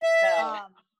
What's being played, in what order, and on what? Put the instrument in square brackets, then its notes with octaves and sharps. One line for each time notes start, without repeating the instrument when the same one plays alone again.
[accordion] E5